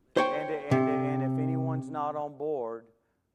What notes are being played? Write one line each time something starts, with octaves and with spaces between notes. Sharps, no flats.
C5 C#5 G5
C3